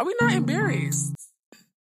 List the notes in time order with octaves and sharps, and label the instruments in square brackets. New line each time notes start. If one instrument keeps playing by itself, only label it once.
[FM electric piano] C#3 E3 A#3
C#3 E3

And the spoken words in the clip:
Are we not embarrassed?